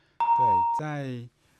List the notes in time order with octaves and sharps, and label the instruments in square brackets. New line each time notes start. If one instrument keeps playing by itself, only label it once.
[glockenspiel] A#5